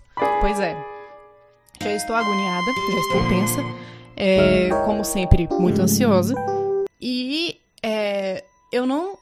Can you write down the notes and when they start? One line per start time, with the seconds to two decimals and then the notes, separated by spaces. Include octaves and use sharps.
0.17 G#4 D5 B5
1.81 D#4 F5
2.18 C6
2.76 G3
3.10 A#2 D3 F3 B3
4.36 G#1 D2 G#3 D#4 E5 F6
4.70 E4 A#4 C#5 D#5 G5
5.50 D4 F4 G4
5.65 G#2 C#3 F3 G#3 A3
6.34 B4 G5
6.48 G4